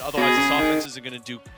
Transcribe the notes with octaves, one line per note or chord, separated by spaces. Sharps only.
B2 G#4
C#3
D#3